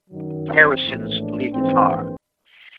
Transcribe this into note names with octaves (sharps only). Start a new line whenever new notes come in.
F#2 D#3 F#3
C4
A#1 A2 E3
D4
A#1 G#2 E3 C4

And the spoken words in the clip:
Harrison's lead guitar.